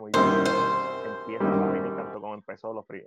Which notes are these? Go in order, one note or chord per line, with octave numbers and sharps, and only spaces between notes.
F#2 D#3 G3 C4 E4 C5
C5
F#2 D#3 G3